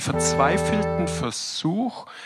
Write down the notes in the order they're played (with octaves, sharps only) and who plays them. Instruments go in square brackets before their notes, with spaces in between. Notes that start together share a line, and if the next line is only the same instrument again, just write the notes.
[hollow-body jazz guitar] E2 [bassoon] G3 [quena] A4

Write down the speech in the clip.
verzweifelten Versuch,